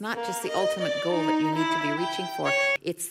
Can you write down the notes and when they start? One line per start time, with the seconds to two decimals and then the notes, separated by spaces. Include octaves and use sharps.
0.12 A#3
0.48 D#5
0.81 D5
1.12 D#4
1.54 E4
1.99 G5
2.44 C#5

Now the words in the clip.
not just the ultimate goal that you need to be reaching for, it's